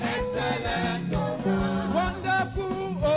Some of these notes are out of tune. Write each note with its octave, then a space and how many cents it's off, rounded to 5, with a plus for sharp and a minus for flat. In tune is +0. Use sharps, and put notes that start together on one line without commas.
B4 +15
F3 +0
G3 -20